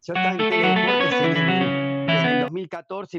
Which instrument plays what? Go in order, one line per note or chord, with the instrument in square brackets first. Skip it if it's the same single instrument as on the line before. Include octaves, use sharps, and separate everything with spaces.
[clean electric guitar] F#3 F#4
A3 A4
A3 A4
F#3 F#4
A3 A4
B3 B4
C#4 C#5
B3 B4
E3 E4
E3 E4
F#3 F#4
C#3 C#4
E3 E4
B3